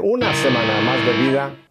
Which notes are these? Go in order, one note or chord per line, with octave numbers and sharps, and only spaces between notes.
E4 A#4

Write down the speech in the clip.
una semana más de vida,